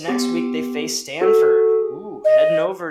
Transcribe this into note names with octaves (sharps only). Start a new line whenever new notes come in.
B3 G4
F#4 A4
G#4
D#5